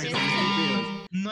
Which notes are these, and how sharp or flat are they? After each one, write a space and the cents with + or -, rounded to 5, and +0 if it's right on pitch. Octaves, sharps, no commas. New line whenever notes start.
G3 +30 A#4 +0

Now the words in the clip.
sea, estúpidos. No